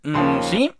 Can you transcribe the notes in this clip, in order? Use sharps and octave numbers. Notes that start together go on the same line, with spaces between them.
D#2 C#3 F3 A#3 C#4 C6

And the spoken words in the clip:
Mm, sí.